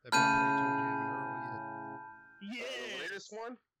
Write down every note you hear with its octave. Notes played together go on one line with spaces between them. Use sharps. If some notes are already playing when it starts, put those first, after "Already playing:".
A2 C#3 G#4 A5 B5 F6 G6 D#7